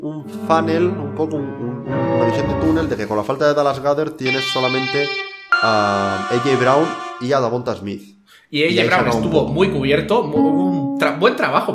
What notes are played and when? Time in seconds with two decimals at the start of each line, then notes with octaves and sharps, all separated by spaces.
0.22 G#2 G3 A3
1.35 C#3
1.87 A2 E3 G3 C#5 A#5
2.42 D2 G2 C#4
4.27 G4
5.52 F4 F#4 D5 F6
8.97 D2
10.36 C#4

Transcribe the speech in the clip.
un funnel, un poco un- un- un- una visión de túnel de que con la falta de Dallas Gather tienes solamente a AJ Brown y a Davonta Smith. Y AJ Brown estuvo muy cubierto, un tra- buen trabajo,